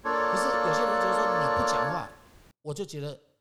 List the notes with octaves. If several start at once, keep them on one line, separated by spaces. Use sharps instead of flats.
A#3 D4 F4 A4 C#5